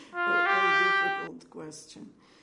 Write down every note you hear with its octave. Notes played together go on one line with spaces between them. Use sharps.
F4
G4